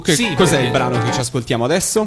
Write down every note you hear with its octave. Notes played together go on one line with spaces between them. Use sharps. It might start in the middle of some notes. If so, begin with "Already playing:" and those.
B4 C#5 G#5 A#5 B5
D3 F3 A3 B3 D#4 A#4
A4
F3 F#3
A3 C#4 D4 G4 A4
F3 F#3 G#3 D4 D#4 G#5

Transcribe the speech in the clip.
Che Sì, cos'è perché- il brano che ci ascoltiamo adesso?